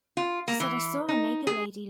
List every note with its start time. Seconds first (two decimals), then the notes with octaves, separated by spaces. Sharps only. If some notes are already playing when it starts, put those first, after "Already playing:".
0.17 F4
0.48 A#3
0.60 E3
1.09 D#4
1.47 G#4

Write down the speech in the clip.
She said, I saw a naked lady